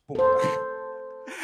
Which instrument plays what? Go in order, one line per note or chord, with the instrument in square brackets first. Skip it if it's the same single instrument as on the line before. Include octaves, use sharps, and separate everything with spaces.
[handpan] A4 C5